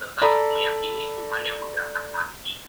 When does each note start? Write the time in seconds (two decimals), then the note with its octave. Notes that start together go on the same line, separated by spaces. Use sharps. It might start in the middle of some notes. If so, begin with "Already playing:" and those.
0.22 A4 D5 A#5 B5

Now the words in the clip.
tetap meyakini Tuhan yang menggerakkan hati.